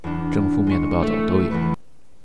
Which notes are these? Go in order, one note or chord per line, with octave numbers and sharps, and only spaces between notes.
E2 D4
G#3 C#6
A3
E2 E3 B4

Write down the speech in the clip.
正负面的报道都有。